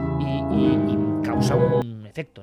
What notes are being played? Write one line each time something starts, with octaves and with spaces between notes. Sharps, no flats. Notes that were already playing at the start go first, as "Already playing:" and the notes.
Already playing: E2 C#3 G3 E5
G#2 D#3 G3
C#2 B2 G3 G#5
B4